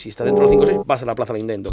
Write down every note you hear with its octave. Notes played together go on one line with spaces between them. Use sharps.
D2 G2 G3 G#4